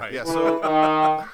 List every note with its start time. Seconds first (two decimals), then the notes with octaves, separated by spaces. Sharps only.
0.24 E3
0.62 D#3